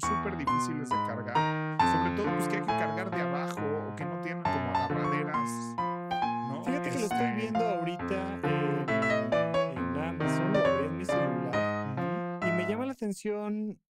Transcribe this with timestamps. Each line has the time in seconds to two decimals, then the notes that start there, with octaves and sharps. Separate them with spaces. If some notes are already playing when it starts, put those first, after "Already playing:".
0.03 E2 C#6
0.47 B2 C6
0.91 G#2 B5
1.35 D#3 A#5
1.79 F2 A5
2.24 D3 F3
2.68 A2 G#5
3.12 F3
3.57 G#2
4.01 F3
4.45 F#2 A5
4.75 A5
4.90 D3 F3
5.04 C#6
5.34 A#2 C6
5.78 F3 B5
6.11 G5
6.22 A#2 G#5
6.67 F3
7.11 A#2 F#5
7.55 F3 F5
7.99 F2
8.43 D3 F3
8.88 A2 E5
9.02 E5
9.10 D#5
9.32 E3 D5
9.54 C#5
9.76 F2
10.20 C3 D#3
10.54 D5
10.65 F2 C#5
11.09 C#3 F3 D5
11.53 G#2 D#5
11.97 F3
12.42 G#2 E5